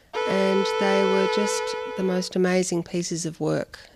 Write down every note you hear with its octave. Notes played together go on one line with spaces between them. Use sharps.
A4 B4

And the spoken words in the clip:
And they were just the most amazing pieces of work